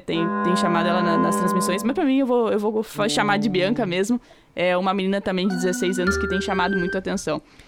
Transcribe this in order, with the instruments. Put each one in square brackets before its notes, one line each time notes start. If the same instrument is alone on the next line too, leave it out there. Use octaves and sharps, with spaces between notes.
[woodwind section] G2 G#3
[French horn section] D3
[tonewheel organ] B3 F#6
[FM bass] D#2 [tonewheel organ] G4 [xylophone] F6 A6
[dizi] G6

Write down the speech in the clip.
Tem, tem chamado ela na, nas transmissões, mas para mim eu vou, eu vou chamar de Bianca mesmo. É uma menina também de 16 anos que tem chamado muito atenção.